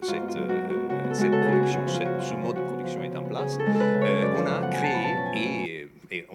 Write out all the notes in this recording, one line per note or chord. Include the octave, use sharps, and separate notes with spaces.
F#4
G#2 F4
B3
F4
F#3
G#2 F#4
G#2
F#4
B3
C#3 F#4
B3
A4
G#3 F#4
C#3 A4
C#3 G#4
F#4
B3 G#4
F#2 F#4
F3
F4
C#3
F#4
F#2 F4
F#2
F3
C#3 F#4
B3
F3
C#3
C#3
B3
C#3 G#4
C#4
A4
G#3
A4
C#3 B4
C#3
C#5
C#4
F#2 D5
F3
C#3
B3 F#5
F#2 G#5
A5
F3 B5
B2 A5
C#4
G#5
A3
B2